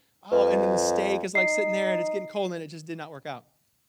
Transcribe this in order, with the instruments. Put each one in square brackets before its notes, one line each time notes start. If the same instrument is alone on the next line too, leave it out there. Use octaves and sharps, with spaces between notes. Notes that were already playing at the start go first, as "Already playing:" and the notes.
[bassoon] F2 [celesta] B4
[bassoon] D#4 [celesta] C7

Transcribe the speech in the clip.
oh, and then the steak is like sitting there and it's getting cold and it just did not work out.